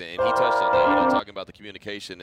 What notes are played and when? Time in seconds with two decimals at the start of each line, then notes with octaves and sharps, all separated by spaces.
0.19 E4 G4 A#4 C5 D5 F5
0.73 C5
0.86 D4
1.01 C4